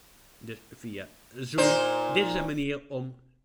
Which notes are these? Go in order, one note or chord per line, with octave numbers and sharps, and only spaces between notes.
A#2 D#4 C5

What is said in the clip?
dus via Zoom. Dit is een manier om